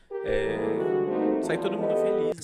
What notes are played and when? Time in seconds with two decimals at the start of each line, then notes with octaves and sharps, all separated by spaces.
0.10 G4 A#4
0.44 E3 G3 G#3 A#3 G#4 A4
0.76 D3 G3 G#3 F#4
1.07 G3 A3 A#3 C4 D#4 C5
1.43 E2 F3
1.78 B3 G4 A4 D#5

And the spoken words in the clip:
é, Sai todo mundo feliz, né?